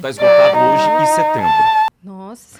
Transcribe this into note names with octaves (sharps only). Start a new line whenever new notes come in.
D5
D#4
A5